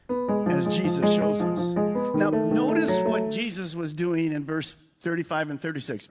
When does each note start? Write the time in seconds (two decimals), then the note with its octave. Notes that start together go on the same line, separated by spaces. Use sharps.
0.09 B3
0.28 G#3
0.46 F3
0.66 G#3
0.84 F3
1.02 G#3
1.21 G#3
1.40 F3
1.57 F3
1.76 G#3
1.95 B3
2.14 D#3
2.33 A3
2.51 D#3
2.68 A3
2.88 F#3
3.05 A3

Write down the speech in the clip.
as Jesus shows us. Now, notice what Jesus was doing in verse 35 and 36.